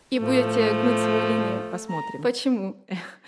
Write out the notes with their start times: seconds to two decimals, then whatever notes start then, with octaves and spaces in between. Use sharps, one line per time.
0.19 A2 F3 A3
1.88 A#5